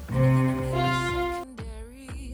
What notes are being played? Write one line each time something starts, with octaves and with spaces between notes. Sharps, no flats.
C3
F4